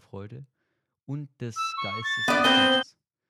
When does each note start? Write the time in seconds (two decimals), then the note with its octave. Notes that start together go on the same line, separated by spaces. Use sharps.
1.56 E6
1.77 C#6
2.04 A6
2.28 B3 D5
2.44 B3 C4 C5 G7